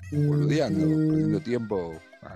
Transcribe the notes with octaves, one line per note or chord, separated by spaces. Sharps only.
D3
D#3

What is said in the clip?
boludeando, perdiendo tiempo